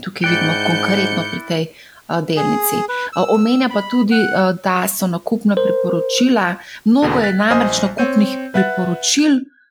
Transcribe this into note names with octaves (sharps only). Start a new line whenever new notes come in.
G#2 E4 D5 G5 F#6 G6 A6 C#7
G#4
B4
E6
B5
F#5
A#4 C5
E2 B2 D3
F#6 A6 B6
A#1 C5 D#5 G#5 D#6
C4 C#5 G6 D#7
B4 E5 F#5 F#6 A6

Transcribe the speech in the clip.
tukaj vidimo konkretno pri tej delnici. Omenja pa tudi, da so nakupna priporočila, mnogo je namreč nakupnih priporočil,